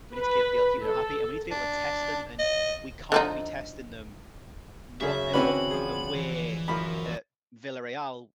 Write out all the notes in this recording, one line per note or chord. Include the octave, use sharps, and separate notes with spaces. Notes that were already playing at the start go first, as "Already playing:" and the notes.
B4
A4
D4
D#5
D3 F3 D#4
F#2 C#3 G#4 E5
D3 E3 C4 C#4 F#4 B4 B5
F3 G#4
E3
F#2 F3 A#4 B5